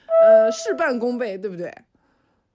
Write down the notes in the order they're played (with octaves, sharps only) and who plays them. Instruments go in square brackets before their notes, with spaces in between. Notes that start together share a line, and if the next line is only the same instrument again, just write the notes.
[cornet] E5